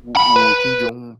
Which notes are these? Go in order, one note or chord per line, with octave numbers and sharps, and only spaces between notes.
B5
B4